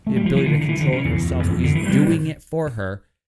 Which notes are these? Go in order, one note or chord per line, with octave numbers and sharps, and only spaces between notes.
A3
G3
F3
E3
D3
D3
E3
D3
C#3
E2
E2
F2
E2
F2
D3
E3
G3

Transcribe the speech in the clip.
the ability to control it herself. So he's doing it for her.